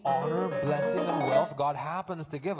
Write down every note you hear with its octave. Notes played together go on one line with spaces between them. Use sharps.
F#3 B4
A#3
D#4
F#3 C#5
F#3
C#5
A#3
D#4 D#5
D#4 G#5
F#5
G#3 E5